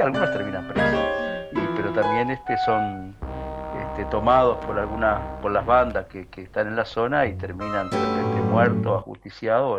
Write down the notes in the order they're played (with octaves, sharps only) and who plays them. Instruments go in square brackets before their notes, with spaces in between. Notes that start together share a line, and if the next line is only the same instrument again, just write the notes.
[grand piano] C3 D5 F#6
C#2 G3 A#3 D#5 F5 G#6
D#4 G4 C5 C#5
E3 F3 E4
B4 G#5
[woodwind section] F#5
[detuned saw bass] C2 [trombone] D#3
[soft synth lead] F#2
[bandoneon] C5 D#5 C6 [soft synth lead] E6
[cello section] G2 F#3 [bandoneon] B2 D3 G3 [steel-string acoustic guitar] A3 C#4 G4
[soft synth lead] A2